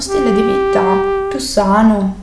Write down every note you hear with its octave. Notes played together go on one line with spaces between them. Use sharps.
G4